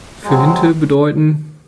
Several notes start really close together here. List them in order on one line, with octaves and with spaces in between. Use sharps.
G#3 F#3 C4